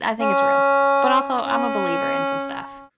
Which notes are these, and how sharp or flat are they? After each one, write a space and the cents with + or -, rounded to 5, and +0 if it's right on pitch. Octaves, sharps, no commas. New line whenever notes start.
C#4 +0
C#4 -10